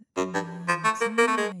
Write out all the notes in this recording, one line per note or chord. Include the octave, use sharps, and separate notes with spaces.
F#2
G2
F3
A3
A#3
A#3
A3
G#3